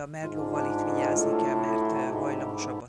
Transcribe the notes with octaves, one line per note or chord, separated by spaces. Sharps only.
G#2 F4
D4
D4
D4
A4
F4
A2 A4
A4
E4
E4
F#3
F#3
G#2 D4
G4
G3
B3